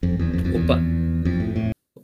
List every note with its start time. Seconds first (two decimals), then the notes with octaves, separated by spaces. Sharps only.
0.03 F2
0.19 E2
0.33 F2
0.45 F2
0.55 E2
1.25 F2
1.40 A2
1.56 A2